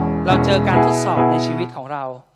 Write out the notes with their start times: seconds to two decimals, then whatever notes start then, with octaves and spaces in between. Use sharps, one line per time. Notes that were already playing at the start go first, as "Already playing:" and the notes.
Already playing: E1 E2 B2 G#3 C#4
0.29 E1 E2 B2 G#3 C#4
0.72 B2 B3 E4 G#4
1.16 B2 B3 E4 G#4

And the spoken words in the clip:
เราเจอการทดสอบในชีวิตของเรา